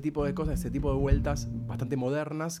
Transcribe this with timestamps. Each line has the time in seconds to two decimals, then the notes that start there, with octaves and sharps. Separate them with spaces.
0.19 F#3
0.44 E3
0.53 F3
0.79 C#3
0.88 C3
0.99 B2
1.11 A#2